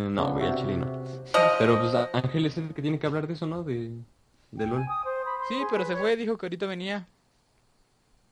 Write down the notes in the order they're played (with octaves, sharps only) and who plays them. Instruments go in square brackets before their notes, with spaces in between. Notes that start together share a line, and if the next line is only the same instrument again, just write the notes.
[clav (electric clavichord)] C#3 B3 D4
C3 F#4 E5
[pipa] F3 D#5
[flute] G5
G#5
D#6
C5
B5
C6
G#4
B4
C#5